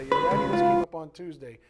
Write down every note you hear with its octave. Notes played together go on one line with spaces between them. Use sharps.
B4
C#2
F4